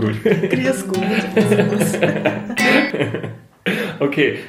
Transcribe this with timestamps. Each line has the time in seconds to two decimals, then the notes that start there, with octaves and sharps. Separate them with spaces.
0.65 F#3 G3
0.94 A2
1.40 B2 G#3
1.69 G5
2.58 A3 C4 F#5 B6 C#7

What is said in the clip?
gut. Grüß gut. okay,